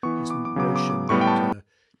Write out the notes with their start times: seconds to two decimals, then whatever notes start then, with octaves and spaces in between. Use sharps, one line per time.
0.03 E3 B3 C#6
0.30 D6
0.45 D6
0.56 C#3 F#3 B3 D6
0.76 D6
0.90 D6
1.09 A2 G3 B3 C#6
1.21 G5
1.27 A5